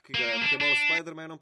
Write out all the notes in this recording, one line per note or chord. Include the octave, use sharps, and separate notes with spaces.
A#3
D4
D4